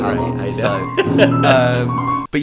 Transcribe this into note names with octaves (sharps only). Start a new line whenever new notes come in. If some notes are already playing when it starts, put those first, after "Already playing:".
Already playing: E1 E2 E3 G#3 C4
A#5
C#6
C6
E1 E2 C#3 F3
E6
C#6
C6
C#6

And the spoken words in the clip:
Right, long. I know. So, um, but